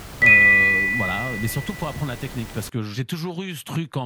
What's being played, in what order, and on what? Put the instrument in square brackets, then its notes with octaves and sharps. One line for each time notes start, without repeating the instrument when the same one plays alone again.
[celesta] B6 D#7